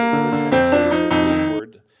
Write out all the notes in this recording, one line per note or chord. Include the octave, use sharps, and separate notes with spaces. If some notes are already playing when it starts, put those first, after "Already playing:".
Already playing: A#3
D3
D3
F2 C4
F3 D4
F3 D#4
F2 D#4
D#3